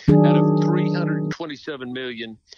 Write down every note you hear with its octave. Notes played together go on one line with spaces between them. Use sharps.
D#3 F#3 D4 G#4